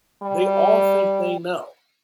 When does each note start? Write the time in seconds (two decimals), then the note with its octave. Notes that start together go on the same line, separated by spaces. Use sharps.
0.23 G3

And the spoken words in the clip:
They all think they know.